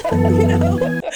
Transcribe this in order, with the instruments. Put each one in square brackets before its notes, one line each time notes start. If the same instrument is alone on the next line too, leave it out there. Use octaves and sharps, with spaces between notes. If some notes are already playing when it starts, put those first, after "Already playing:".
[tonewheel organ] B4
F#2 E3 B3 A4
E3 B3 G#5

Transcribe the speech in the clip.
you know,